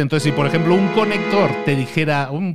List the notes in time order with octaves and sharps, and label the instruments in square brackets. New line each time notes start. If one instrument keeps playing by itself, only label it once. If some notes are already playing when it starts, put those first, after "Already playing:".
[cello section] E3 G#3 A3 F4 G#4 B4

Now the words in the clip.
Entonces, si por ejemplo un conector te dijera, mm,